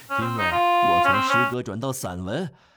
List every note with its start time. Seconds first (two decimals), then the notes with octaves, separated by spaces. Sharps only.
0.10 C#4
0.21 C4
0.38 D#4
0.52 F4
1.04 C#4
1.13 C4
1.29 C#4